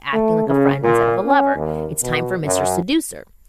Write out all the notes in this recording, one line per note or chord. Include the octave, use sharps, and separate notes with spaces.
A3
C#3
A#2
C#4
D#2
B2
F#2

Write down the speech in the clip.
acting like a friend instead of a lover. It's time for Mr. Seducer.